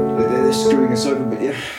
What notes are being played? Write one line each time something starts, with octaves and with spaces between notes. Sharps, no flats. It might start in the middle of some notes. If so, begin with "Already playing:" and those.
Already playing: C#3 A3 F#4
A4
A3
A3